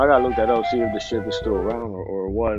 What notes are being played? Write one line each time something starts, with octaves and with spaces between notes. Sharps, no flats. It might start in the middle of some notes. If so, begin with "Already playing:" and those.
G5
G5
G5
F5
E5
B4
B4
A4
G4
A4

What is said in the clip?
I gotta look that up, see if the ship is still around or, or what.